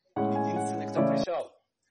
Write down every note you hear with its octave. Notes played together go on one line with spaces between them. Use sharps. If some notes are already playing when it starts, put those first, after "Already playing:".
A2 G#3 C#4 F#5
G#5
F#5
C#3 E3 A3 C#4 E4 D5